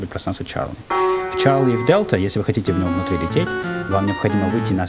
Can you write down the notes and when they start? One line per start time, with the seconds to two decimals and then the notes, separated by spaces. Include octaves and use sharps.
0.90 F#3 F#4 G5
2.67 E3
2.86 C#4
3.30 A2
3.47 F#4
3.64 F3
3.91 D4
4.07 A#5
4.30 G#3
4.50 A2